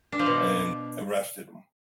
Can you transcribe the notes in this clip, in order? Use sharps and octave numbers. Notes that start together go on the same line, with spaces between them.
D4
F3
B2